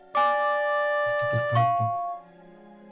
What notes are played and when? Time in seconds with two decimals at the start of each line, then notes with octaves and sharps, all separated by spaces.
0.15 D5 G#5 D6
1.55 F5 C#6